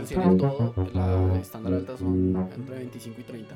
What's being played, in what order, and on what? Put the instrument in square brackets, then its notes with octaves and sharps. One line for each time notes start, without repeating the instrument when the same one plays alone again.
[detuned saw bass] F#3
[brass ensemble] F#2 [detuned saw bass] F3
[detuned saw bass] C#3
A#2
F#2
F#2
[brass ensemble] F#2
F#2
[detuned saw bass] F#2